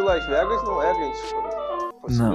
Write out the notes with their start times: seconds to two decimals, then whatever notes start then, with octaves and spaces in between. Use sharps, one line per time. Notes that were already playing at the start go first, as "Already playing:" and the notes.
Already playing: F5
0.31 E5
0.43 C5
0.56 C5
0.69 A4
0.82 A4
1.33 A4
1.45 E5
1.58 D5
1.71 F4